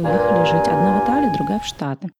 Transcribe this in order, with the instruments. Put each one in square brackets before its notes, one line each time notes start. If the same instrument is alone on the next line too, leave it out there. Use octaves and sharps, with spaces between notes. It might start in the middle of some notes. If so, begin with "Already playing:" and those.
[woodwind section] G2 A#2 [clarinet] G#5